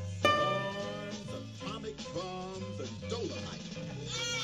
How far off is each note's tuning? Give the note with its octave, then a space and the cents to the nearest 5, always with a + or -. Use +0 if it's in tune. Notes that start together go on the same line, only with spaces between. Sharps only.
D5 +25